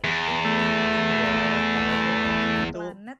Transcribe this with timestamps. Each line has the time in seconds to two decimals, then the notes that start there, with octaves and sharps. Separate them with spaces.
0.04 E2
0.45 A3